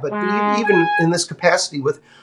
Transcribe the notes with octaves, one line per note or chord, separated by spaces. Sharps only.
G#3
G#5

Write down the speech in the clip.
But but even in this capacity, with